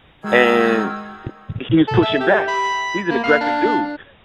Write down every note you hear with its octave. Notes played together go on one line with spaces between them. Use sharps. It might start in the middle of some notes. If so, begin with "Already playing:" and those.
D#3 G#3 F#4 E6 G#6
A4
E5
G4
B5
A#3
F5
D4